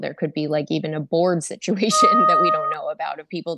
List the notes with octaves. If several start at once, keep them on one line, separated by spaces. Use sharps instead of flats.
D#5